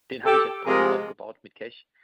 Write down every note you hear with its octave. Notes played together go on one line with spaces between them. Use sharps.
G4 A4
C3 F3 G#3 G#4 A#4